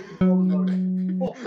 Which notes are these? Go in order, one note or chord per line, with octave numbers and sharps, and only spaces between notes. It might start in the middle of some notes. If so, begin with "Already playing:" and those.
F#3